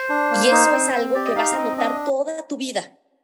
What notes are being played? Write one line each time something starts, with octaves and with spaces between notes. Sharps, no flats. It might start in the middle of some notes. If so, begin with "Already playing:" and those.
Already playing: C5
D4
A#3
D#4
C4
C4
G4 D5
D#5
D#4 F5
C4 D#5
D4 D#5